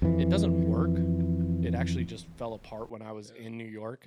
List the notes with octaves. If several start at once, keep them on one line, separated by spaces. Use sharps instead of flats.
F2 E3